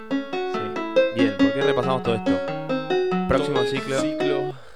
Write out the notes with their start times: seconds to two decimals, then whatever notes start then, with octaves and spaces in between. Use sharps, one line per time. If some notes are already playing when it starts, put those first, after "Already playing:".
Already playing: A3
0.11 C#4
0.33 F#4
0.54 A3
0.76 E4
0.96 C5
1.19 C#4
1.39 C#4
1.61 G#4
1.83 F#3
2.05 F#3
2.26 C#4
2.48 D#3
2.69 C4
2.90 F#4
3.11 F#3
3.33 C#4
3.56 G#4
3.77 A3
3.98 D#4
4.20 F#4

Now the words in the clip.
Sí. Bien, ¿por qué repasamos todo esto? Próximo Todo ciclo ciclo